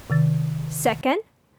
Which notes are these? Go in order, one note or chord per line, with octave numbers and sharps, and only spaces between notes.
C3 D#3 A6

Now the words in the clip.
Second,